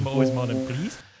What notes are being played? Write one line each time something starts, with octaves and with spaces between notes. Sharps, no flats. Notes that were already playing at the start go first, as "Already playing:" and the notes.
C3
C3